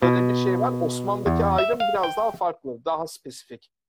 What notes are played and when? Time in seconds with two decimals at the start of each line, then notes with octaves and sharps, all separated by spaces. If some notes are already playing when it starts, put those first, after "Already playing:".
0.02 B2
1.26 E2
1.58 E5
1.80 F5
2.03 G5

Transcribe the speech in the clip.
Öyle bir şey var. Osmanlı'daki ayrım biraz daha farklı, daha spesifik.